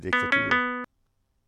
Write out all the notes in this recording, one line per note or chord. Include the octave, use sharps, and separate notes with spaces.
B3
C#4
B3